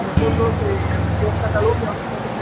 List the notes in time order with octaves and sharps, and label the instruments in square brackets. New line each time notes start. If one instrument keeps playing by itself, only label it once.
[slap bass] E2 G#2 E3 C#4